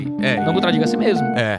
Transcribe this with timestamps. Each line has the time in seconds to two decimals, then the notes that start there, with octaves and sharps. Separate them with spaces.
0.05 D4
0.19 G#3
0.37 F#5
0.54 B3
0.72 A#3
0.86 F4
0.99 A3
1.16 F#5